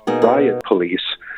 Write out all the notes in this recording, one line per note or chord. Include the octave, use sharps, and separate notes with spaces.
B2 A#3 D#4 G#4
G#4